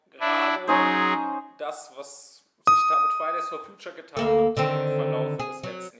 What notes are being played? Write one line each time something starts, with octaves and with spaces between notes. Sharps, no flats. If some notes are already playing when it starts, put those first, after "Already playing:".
D4 E4
F#3 C#4 D#4 G#4 C5
D#6
D2 A#3 A4
D3 D#3 C4
G#4
F#3